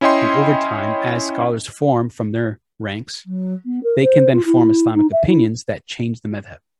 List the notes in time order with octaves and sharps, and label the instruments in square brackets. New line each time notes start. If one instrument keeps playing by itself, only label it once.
[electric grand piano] C#4 E4 C#5 D#5 G5 C6
[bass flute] F#3
B3
A#4
C5
F4
E4
D#4
E5
E4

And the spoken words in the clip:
and over time, as scholars form from their ranks, they can then form Islamic opinions that change the madhab,